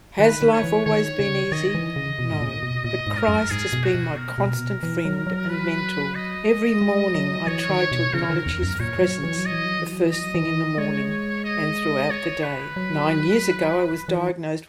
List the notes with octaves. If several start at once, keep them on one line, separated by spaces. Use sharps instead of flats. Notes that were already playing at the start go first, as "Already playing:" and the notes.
D#3 B4
D#3
C#5
E3
D#3 C#5
C#3
D#3 D#5
E3
C#3
B2
G#2
A#2
B2
A#2 D#5
G#2
A#4
F#2
G#2 G#4
B2
F#4
B2
A#4
B2
A#2
B2
E3
F#3
F#3
B4
D#5
G#3
F#3
E3 C#5
D#3
B2
C#3 A#4
D#3
E2
F#2
A#2 C#5
F#3
E3
F#3
D#5
E3
F#3
E3
F#3
E3
D#5
F#3
E3
G#3 C#5
D#5
C#5
B4
F#3
E3